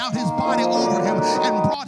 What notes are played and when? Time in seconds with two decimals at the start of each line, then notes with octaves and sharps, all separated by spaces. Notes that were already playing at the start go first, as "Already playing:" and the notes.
Already playing: D#5 F5
0.15 D#3 A#3
0.37 F5
0.45 A#2 F3 A#3 D#5
0.75 D3 F#3 A#3 D5
0.85 D5
0.95 B4
1.04 D#3 A#3 A#4
1.19 B4
1.35 D#3 F#3 B3 D#5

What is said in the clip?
out his body over him and brought